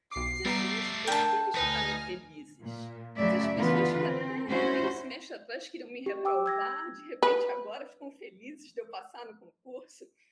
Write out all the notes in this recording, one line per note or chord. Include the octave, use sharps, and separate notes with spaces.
B1 D6 C7
G3 A3 B3 G4 A#5
D4 A#4 G5 A5
D2 D#4 B4 G#5 D#6 F6 B6
A#2
F#2 C#3 F#3 A3 D5 E5
D3 E3 B3 F4 B4
C4
C#4 E4 F#4 C5
G4
G5 D6 E6
E6 G#6 A#6
B4